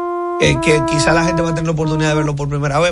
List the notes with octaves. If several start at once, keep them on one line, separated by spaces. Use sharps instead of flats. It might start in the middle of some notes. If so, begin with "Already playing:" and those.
Already playing: F4
D#4
E4
D#4
D#4